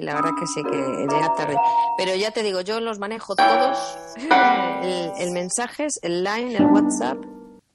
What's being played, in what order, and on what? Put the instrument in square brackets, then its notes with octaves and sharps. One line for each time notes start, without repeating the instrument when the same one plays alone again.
[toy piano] C#4 D4 G5 B5 D#6 E6
C#4 F4 F#4 A#4 C#5 D5
E4 B4 D5 E5 A#5 D6
F5 F#5 A#5
[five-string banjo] E3 F#3 C#5 G5
G3 C4 B4 F#5
[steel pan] G3 A3 B3 D4 D#4 A5
A#4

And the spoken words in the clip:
la verdad que sí, que llega tarde. Pero ya te digo, yo los manejo todos, el, el mensajes, el line, el WhatsApp,